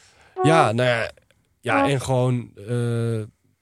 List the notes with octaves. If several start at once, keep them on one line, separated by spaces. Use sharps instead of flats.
F#4
C#4